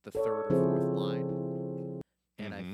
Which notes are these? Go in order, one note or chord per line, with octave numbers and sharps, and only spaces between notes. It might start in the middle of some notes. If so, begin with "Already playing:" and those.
A4 C#5 D5
C#3 F3 C4 E4 G#4 C5
E4